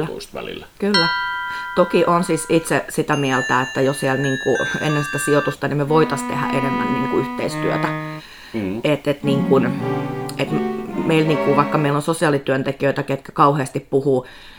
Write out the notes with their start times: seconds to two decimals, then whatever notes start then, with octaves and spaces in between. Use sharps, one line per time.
0.94 B5 F6 G6 B6 G7
3.13 F7
3.33 A6
4.24 G#6
4.55 G6
4.89 D6
5.89 B3
7.50 D#3
9.23 F3 F#3 G#3 A#3 C#4
9.78 B2 D3 B3 C#4 G4
10.45 A3 B3 F#4 G4
10.90 F#3 G3 D4 D#4 F4
11.23 G#3 C#4 G4 A#4 C#5 E5